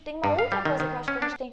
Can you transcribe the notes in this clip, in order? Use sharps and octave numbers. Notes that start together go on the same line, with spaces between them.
G2
F5
G3
D#3
D#3
C#4
D4